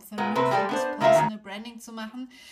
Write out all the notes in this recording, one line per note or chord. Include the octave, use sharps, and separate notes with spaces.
A#2 G#3 B3
C3 C4 B4
G3 G#3 G4 A4 D5
B3 D4 C5
C#3 A#3 F4 F#4 E5 F5
E2 G#2 B2 D#3